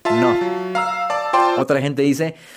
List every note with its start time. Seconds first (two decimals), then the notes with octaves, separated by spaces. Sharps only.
0.05 F4 E5 A5
0.41 F#3
0.75 F5 A#5 E6
1.10 D5 A5 D6
1.33 F4 C5 D5 G5 A5 C6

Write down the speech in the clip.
No. Otra gente dice